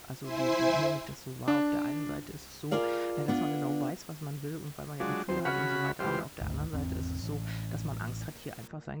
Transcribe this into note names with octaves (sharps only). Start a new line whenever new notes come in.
E4 C5 E5 G#5 C6
D4
F4 G#4 A#4 D5 F5
B3 D4 F4
F#3 G#3 D4 F4
D#2 F3 C4 C5
C#3 F#4 F#5 B5 F6 C#7
C#2 E3 G3 F4 G4 C5
G#1 D2
G#1 E2 C4
A1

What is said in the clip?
Also diese, nehme ich das so wahr. Auf der einen Seite ist es so, äh, dass man genau weiß, was man will und weil man ja Gefühle hat und so weiter. Und auf der anderen Seite ist es so, dass man Angst hat, hier einfach sein